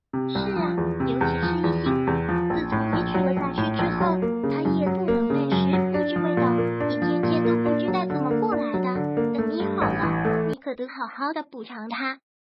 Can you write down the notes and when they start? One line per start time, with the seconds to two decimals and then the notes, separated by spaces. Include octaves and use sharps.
0.13 C3
0.35 C2
0.56 F3
0.78 E2
1.00 C3
1.21 E2
1.42 F3
1.64 E2
1.86 C3
2.07 E2
2.29 F3
2.50 A#1
2.72 A2
2.93 A#1
3.14 F#3
3.37 A#1
3.58 A2
3.79 A#1
4.00 F#3
4.22 A#3
4.43 C#3
4.65 F#2
4.86 F#3
5.08 A#3
5.30 C#3
5.52 F#2
5.73 F#3
5.94 D4
6.16 F3
6.37 A#2
6.58 A#3
6.80 D4
7.02 F3
7.23 A#2
7.45 A#3
7.66 D4
7.88 F#3
8.10 D3
8.30 A#3
8.52 D4
8.74 F#3
8.95 D3
9.17 A#3
9.38 A3
9.60 G2
9.81 A1
10.03 E3
10.25 A3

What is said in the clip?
是啊，尤其是一心，自从你娶了载婿之后，他也不能寐食不知味的。”一天天都不知道怎么过来的。等你好了，你可得好好的补偿他。